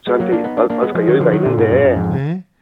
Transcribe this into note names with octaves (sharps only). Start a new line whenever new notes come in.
G#3 B3
F#3 A#3
A#3 D4
B3 D#4
A#3 D4
A#3 D4
G#3 B3
F3 G#3
D#3 F#3
D3 F3
D#3 F#3
A#2 D3
G#2 B2
F#2 A#2
F#2
F2 G#2